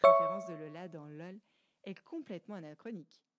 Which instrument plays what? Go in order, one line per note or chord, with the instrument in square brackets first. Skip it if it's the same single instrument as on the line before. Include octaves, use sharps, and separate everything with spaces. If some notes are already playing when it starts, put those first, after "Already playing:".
[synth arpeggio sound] C#5 E5 C#6